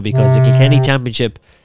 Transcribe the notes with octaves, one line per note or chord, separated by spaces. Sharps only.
C3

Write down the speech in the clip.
because the Kilkenny Championship,